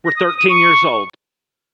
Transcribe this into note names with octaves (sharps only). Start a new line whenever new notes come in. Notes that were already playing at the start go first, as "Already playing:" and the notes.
A#6
D#6
D#6
D#7
C#6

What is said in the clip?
We're 13 years old.